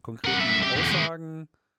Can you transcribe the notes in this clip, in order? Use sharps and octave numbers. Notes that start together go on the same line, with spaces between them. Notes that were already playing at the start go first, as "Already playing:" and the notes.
A#4 F#5
F#2 E5
G4
E2 D3
D#3 G#3